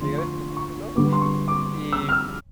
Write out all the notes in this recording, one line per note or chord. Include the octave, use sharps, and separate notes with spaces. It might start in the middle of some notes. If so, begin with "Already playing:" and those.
Already playing: D3 F3 A3 D4 C6
C#6
C#6
D3 G3 B3 D6
C6
C#6
D6
E6
F6
E6